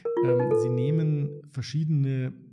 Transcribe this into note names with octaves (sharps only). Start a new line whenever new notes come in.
A#4
F4
B4
D#4
A4